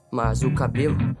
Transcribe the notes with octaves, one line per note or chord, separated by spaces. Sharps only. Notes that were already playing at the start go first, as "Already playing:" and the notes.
B1
D3 F#3
D#1
G2 A#2
D#1 F#2 D3
A2 C3 F3 A#3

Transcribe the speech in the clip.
Mas o cabelo